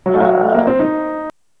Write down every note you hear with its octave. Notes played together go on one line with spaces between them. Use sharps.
F#3
A3
F#3
A3
A#3
C4
D#4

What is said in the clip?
uh,